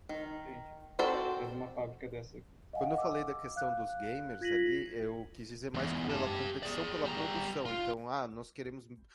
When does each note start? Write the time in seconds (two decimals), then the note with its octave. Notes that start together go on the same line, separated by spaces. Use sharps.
0.09 D#3
0.99 C4 F#4 A4 C5 D5
2.73 D#5 F5 F#5 G#5
2.98 D6 E6
3.56 F5 F#6
4.41 F4 G#6 A#6 B6 D#7 F#7
5.74 E2 G#2
6.10 G4 A5
6.63 G#4 D5
7.05 G3 A#5
7.66 F4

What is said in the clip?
entende? Tendo uma fábrica dessa aqui. Quando eu falei da questão dos gamers ali, eu quis dizer mais pela competição pela produção. Então, ah, nós queremos